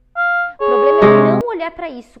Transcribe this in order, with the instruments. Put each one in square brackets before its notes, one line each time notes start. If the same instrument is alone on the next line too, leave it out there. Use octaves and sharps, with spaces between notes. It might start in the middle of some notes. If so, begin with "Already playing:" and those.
[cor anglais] F5
[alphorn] G#4 [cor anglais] C#5
[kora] C3 G#3